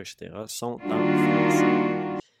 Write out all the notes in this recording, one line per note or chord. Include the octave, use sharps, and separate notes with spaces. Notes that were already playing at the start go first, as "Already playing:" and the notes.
D#3 G3 A#3 D4 F4 F#4